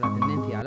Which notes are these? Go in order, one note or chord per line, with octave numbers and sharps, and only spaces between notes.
G#2 C#6
C#6
G#3